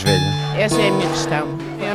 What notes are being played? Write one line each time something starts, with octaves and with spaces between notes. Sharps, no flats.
D3 G#5 A5
D#3 B3 E4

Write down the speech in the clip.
velha? Essa é a minha questão. Eu